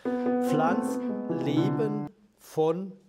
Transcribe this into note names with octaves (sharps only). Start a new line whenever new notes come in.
B3
B3
C4
A3
B3
G#3
E3
C3
D3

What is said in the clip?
Pflanzen leben von